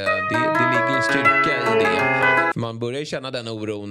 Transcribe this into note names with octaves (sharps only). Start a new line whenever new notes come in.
D#5
D#4
E4
C#5
E5
C#3
E5
A3
G#4
C3
B4
E4